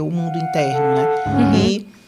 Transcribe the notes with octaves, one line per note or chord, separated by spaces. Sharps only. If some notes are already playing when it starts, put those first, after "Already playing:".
F5 F#5
A4
D2 G#2 C#4